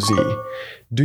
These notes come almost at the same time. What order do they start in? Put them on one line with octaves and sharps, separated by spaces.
C#6 G5 D6 C5